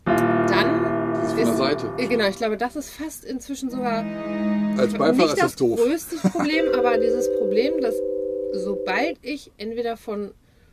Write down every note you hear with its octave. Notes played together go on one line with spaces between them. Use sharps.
D#1 A#3 E4 F4 E5
E3 G#3 D#4
D#4 G4 B4 C5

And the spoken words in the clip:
dann Dieses von der ist- Seite. äh, Genau, ich glaube, das ist fast inzwischen sogar Als nicht Beifahrer ist das das doof. größte Problem, aber dieses Problem, dass sobald ich entweder von